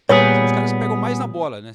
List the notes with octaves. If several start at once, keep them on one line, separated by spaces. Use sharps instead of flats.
A#2 G3 B3 G#4 B4 C#5